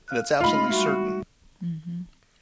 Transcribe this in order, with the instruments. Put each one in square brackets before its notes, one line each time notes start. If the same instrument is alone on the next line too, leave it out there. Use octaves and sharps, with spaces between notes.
[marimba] F5 F6 F#6
[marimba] G#3 A3 D#4 [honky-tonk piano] F4 B5 [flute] D#5
[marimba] G3 E5 [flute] F#4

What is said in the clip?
and it's absolutely certain